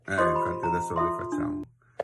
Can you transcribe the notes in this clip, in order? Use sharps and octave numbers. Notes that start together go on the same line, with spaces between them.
F4 G4 A4 C5 D#5 C6
B5
A#5
F4 A4 E5 C6
D4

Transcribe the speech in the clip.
Eh, infatti adesso lo rifacciamo.